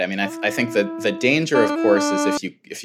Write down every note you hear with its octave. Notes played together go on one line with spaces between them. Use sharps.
D4
E4
D4
D4
E4
D4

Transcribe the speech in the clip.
I mean, I, th- I think that the danger, of course, is if you if